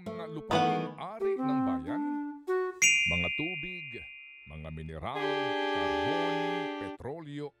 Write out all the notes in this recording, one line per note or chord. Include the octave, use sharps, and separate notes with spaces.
A3
D#3 E3 A3 B3 B4 F#5
G4
C4
D4
F#4
C7 D7 D#7 F7
D4 G4 G#4